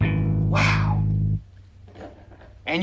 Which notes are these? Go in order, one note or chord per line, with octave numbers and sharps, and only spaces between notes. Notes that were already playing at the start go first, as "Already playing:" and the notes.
G#1 F#2 C#3 E3